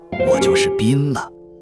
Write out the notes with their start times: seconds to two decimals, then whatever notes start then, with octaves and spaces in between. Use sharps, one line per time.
0.12 F5
0.20 C5
0.27 A#4
0.34 C#4
0.41 G4